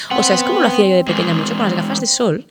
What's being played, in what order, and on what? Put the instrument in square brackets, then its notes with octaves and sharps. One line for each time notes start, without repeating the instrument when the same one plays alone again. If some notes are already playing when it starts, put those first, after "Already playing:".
[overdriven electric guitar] B3 F#5 [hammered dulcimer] C4
[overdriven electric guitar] E3 G#3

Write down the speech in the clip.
O sea, es como lo hacía yo de pequeña mucho con las gafas de sol.